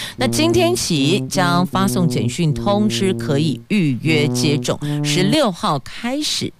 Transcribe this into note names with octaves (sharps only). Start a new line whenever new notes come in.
A#2
C3
C#3
B2
A#2
B2
D3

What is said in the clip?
那今天起将发送简讯通知，可以预约接种，十六号开始。